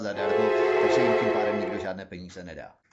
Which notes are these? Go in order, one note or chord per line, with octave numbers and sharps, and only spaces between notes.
F4 F#4 G#4 A4 C5 E5